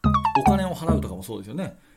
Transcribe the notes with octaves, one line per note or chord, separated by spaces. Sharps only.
D#2 C#3 G#3 D#6
C#6
A5
G#5
D#2 C#3 G#3 F#5
D#2 C#3 G#3